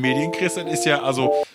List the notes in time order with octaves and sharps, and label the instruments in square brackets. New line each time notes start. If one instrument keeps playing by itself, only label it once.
[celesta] E4 A4 C5 E5 A5
D4 F4 A#4 F5
D4 A4 D5 G5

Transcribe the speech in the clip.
Medien kriegst, das ist ja, also,